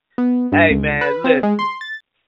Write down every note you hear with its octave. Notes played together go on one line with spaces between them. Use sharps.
B3
G2
C#2
B4
C4
G#3
C6
A6